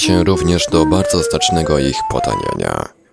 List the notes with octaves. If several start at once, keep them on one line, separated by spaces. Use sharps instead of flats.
D#4
F#4
D5
D#4
D5
A#4
F#5
C5
A5
F5
B5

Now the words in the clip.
się również do bardzo znacznego ich potanienia.